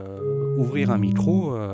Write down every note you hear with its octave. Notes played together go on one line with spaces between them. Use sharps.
C#3 G#4
A2 G3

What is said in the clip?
ouvrir un micro